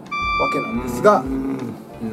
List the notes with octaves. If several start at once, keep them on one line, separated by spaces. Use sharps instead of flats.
D6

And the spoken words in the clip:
わけなんですが、うん。